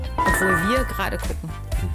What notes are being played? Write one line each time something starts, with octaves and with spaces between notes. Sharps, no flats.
B5
A#6
A6
F#6
D6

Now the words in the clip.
Obwohl wir gerade gucken.